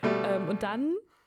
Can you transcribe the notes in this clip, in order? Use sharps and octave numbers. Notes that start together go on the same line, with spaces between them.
B2 G3 A3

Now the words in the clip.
Ähm, und dann